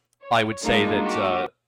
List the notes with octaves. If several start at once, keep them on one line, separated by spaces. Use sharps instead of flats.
C#5
G3 G#3 A#3 D4 D#4 F4
F#4 G4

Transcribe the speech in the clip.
I would say that uh,